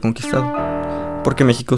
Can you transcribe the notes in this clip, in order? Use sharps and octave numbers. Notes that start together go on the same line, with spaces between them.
D4
E1 E5 D#6